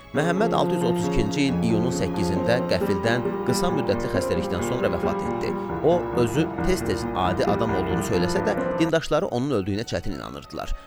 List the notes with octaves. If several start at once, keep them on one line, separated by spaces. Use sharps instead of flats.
C#3
F3
F3
F3
C#3
C#3
F2
F3
C#3
F3
C4
C4
G3
A#2
G3
G3
A#2
A#2
C4
G3
A#2
G3
G3
A#2
G3
C2
A#2
C2
C2
C2
A#2
A#2
C2
G3
C2
C2
F3
G2
C4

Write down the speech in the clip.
Məhəmməd 632-ci il iyunun 8-də qəfildən qısa müddətli xəstəlikdən sonra vəfat etdi. O özü tez-tez adi adam olduğunu söyləsə də, dindaşları onun öldüyünə çətin inanırdılar.